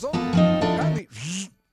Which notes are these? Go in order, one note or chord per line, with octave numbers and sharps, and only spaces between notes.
A#3 B3 F4 A4
F3 C4 D#4
D4 E4 F4 A4
D#3